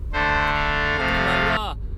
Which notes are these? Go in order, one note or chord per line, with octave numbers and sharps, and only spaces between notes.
D3 A3 D4 C5
F5
C3 F3 A3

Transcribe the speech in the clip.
多くの場合は、